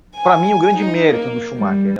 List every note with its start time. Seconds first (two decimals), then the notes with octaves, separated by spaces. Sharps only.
0.15 G#5
0.77 D#4
1.11 A#3
1.57 G3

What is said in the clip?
para mim, o grande mérito do Schumacher, né?